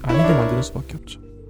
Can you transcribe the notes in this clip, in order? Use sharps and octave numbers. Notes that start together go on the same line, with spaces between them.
D4 E4 A#4 C#5 E5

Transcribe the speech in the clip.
아니게 만드는 수밖에 없죠.